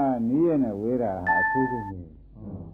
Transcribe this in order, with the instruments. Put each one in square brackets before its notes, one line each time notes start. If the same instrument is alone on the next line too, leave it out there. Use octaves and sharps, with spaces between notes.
[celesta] A5 A6